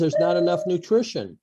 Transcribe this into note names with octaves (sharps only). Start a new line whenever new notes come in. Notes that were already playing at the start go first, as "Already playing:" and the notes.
D5 D#5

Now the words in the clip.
there's not enough nutrition.